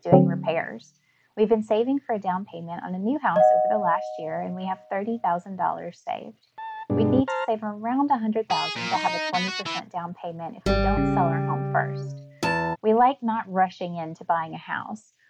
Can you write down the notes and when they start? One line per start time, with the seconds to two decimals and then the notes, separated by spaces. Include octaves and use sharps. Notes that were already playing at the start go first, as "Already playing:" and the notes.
0.12 D3 F#3 C4
3.36 D#5 F#5
6.58 A5
6.90 G2 B2 G#3 D4
7.28 C5 A5 A#5 F6
8.50 G#4
8.76 A#2
8.94 D#4
9.34 B3
9.48 F#4
9.66 E3
10.66 G#1 G3
10.97 C#3
12.43 E2 A5